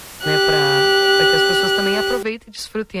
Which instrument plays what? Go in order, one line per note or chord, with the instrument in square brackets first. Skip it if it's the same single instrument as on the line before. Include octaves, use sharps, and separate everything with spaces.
[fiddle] G4 F#6